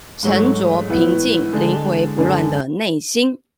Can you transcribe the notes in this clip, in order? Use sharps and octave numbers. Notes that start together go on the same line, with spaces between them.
G#2 F#3 A3
A2 E3 B3 E4
D3 G#3 D4
F#2 D3 G#3 D4